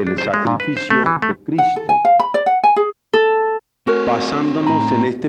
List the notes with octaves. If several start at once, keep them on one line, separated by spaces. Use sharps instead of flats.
D4
C5
G#3
A#2
B4
C5
A3
E3
A3
F#5
A4
G#5
F5
B5
D5
F#5
G#5
G#4
A4
A3 C4 F#4 A#4 C#5
A2 G#5 A#5 B5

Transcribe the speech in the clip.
el sacrificio de Cristo, basándonos en este